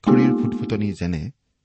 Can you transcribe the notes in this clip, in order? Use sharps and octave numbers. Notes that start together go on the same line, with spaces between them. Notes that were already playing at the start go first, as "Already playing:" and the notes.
G#3 A#3 B3 D#4 F4 G4